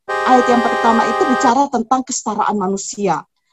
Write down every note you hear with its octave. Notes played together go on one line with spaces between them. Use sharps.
G4 G#4 C5 D#5 G5